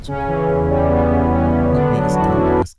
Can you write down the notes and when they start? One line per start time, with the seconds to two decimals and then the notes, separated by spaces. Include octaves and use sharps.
0.08 C#3 C#4
0.28 E3
0.48 E2
0.69 G3
0.89 C#3 B3
1.10 E3
1.30 E2 C#4
1.51 G3
1.71 D3 B3 D4
1.91 F#3
2.11 E2 F#4
2.20 E4
2.28 D4
2.32 E2 C#4 E4